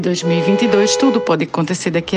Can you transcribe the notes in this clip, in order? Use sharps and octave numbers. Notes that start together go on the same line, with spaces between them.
G#4 B4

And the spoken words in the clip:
2022, tudo pode acontecer daqui